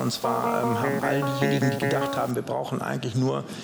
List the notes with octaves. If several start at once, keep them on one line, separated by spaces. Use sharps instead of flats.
A#3
A#3
A#3
C#3
C#3
C#4
C#3
C#3
C#3
C#4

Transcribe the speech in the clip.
Und zwar ähm, haben all diejenigen, die gedacht haben, wir brauchen eigentlich nur